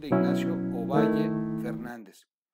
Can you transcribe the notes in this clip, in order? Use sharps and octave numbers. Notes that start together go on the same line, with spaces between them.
B2 F#3 C#4 E4
D#3 A3 E4